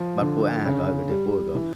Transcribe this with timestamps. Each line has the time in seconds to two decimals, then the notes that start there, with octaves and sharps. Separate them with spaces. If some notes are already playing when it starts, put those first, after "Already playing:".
Already playing: F3
0.21 D3
0.66 C#3
1.10 G3
1.55 E3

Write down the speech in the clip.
បាត់ពួយអាក៏គេទេពួយក៏